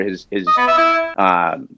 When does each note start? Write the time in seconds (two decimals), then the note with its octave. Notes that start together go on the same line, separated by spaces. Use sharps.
0.47 D#5
0.57 B3
0.67 E5
0.78 E4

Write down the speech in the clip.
is is um,